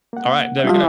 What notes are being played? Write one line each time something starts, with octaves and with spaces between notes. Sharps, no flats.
A#3 F#5
G3 E5